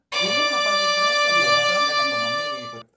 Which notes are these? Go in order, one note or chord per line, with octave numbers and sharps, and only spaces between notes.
D5 D6